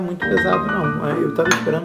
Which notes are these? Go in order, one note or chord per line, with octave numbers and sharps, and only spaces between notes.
D#2 D#3 G3 A#3 G6 A#6
G6 A#6
C6 D#6
D6 F#6
A#2 A3 D6 F#6
A#2 A3 F#6 A6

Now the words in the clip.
muito pesado não. Eu estava esperando